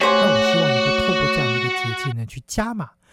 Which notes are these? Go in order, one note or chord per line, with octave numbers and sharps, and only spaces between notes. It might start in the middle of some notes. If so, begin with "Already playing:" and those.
A3 F#4 G4 C5 C#5 G#5 D6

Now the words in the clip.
那我希望能够透过这样的一个节气呢，去加码，